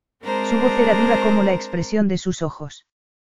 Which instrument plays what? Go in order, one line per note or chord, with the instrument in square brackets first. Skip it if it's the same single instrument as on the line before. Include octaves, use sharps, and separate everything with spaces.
[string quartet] G#3 C4 D4 A#4 C5 A#5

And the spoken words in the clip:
Su voz era dura como la expresión de sus ojos.